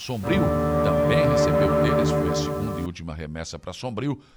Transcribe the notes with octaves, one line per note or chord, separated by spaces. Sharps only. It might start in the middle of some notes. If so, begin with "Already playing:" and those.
D#2 D3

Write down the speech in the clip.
Sombrio também recebeu telhas, foi a segunda e última remessa para Sombrio,